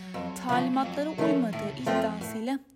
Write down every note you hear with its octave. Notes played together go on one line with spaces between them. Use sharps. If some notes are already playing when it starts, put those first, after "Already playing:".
Already playing: F#3
F2
C#3 F3
A3
F2 F#3
D#3 F3 A3 C#4
A2 D#3
C#3
F#2 F3 A3 C4 F4
F2
A2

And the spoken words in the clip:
talimatlara uymadığı iddiasıyla